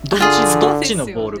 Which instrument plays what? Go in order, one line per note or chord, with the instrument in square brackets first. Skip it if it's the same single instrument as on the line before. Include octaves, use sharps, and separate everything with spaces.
[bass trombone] D3 [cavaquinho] F4 G#4